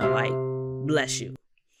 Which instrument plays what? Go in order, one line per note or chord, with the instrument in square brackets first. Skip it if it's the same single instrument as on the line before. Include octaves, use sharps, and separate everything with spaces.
[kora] C3 F5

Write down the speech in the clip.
to like bless you.